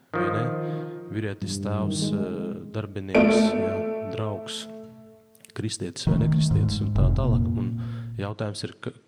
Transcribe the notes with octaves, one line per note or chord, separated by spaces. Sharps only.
D#3 F3
G2
D#3
G#3
A3 D7
D#3 A3
G#2
F1 C3
A#2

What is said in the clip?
vai ne? Vīrietis, tēvs, uh, darbinieks, jā, draugs, kristietis vai nekristietis un tā tālāk. Un jautājums ir,